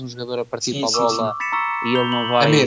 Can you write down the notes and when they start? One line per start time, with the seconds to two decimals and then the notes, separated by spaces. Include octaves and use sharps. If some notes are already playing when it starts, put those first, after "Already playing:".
0.94 C#6 D6 E6
1.40 B5 A6 B6 C#7 E7
1.52 A#5 C6 C#6 E6 C#7
1.95 B5 G6 F7 G7
2.12 C6 F#7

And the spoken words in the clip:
um jogador a partir sim, para a bola sim, e ele não vai.